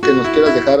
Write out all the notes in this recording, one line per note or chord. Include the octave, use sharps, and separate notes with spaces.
F#4
E4
E4